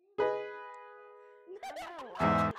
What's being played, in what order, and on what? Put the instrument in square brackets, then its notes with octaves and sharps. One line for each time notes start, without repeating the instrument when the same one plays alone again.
[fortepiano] G#4 B4 D#5
[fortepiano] E2 G#2 [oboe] E5